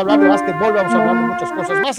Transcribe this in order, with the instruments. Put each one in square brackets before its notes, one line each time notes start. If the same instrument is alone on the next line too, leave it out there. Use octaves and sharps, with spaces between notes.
[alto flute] D4 [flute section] F4
[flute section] G4
F4
[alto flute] A#3
A3
A#3
[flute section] D#4
F4
G4